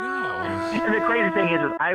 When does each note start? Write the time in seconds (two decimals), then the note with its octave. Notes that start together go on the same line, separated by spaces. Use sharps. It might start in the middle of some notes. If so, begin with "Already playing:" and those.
Already playing: F#4
0.43 E4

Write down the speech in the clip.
know. and the crazy thing is, is I